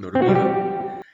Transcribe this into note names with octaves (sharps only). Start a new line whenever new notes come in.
C4
F#4
G3
G4